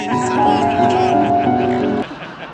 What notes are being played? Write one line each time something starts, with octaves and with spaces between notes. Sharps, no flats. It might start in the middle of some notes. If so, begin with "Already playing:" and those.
Already playing: G#3 D4 F#5 A#5
B2 B5
G#5
G#3 D4 F#5
F5
B2 F5
F5
F#5
G#3 D4 F5
F5
B2 F#5
G#3 D4